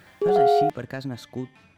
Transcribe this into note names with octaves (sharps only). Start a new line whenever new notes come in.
G#4
F#5
F5